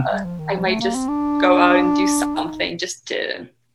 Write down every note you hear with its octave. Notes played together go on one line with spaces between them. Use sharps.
G3
F3
D#3
F3
A3
A#3
C4
D4
D#4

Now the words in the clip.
uh, I might just go out and do something just to,